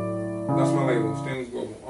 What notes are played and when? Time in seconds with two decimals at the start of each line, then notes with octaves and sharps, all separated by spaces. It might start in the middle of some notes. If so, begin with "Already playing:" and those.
Already playing: A2 F#3 D5
0.49 C#3 E3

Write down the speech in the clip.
That's my label, stainless global.